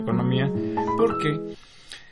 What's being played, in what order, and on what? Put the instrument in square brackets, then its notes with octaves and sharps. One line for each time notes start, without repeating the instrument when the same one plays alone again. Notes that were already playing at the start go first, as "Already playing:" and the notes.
Already playing: [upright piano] A3
F#3
G#3
A2
G#3 A5
B5
E3 D6
E6
G#3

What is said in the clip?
Economía, porque